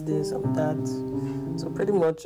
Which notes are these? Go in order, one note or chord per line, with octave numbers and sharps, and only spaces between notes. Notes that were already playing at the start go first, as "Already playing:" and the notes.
Already playing: D#3
G3
C3
C3
C#3
E3
G3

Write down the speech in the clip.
this, I'm that." So pretty much,